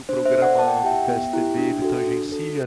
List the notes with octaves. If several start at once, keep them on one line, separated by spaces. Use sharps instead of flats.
D4 C5
C5 E5
A4
D5 F#5
B3 A5
G5
F#5
E4 G4 E5 G5
B3
E4 G4
D4
F#4 A4
D4
F#4 A4